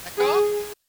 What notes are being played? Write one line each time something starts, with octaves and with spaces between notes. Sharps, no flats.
G#4